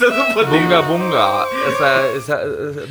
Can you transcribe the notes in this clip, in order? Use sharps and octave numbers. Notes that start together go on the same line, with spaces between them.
E5
D#2 D#4 F#4
C5 D6
C#5